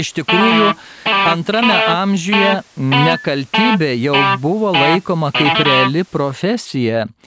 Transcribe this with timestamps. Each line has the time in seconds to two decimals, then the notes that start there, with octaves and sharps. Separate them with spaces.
0.29 A3
0.40 G3
0.51 E3
1.07 A3
1.12 G3
1.63 B3
1.72 A3
2.33 A3
2.93 B3
3.54 A3
4.14 G3
4.75 E3
5.35 B2
5.45 E3
5.55 A3
5.66 G3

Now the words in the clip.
iš tikrųjų antrame amžiuje nekaltybė jau buvo laikoma kaip reali profesija